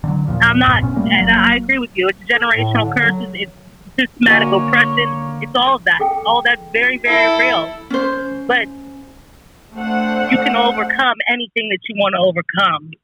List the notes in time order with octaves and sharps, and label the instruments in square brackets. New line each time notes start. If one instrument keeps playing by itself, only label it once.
[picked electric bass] D3 F#3
D#2 A#2 F3
F2 G#2 B2
D#1 B1 B2 C#4
G3 A3 A#3
G1 F#3 A#3
[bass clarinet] A4
A2
D3
F#3
[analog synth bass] D3 [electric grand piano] A#3 [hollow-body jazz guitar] F#4 D#5 G#5 [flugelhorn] C#5
[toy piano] G#4 A4 G5
F#4
[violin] E4 A4
[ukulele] C#4 C5
[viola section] A3 C4 D4 A4 C5 F#5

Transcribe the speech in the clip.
I'm not. I agree with you. It's generational curses. It's systematic oppression. It's all of that. All that very very real. But you can overcome anything that you want to overcome.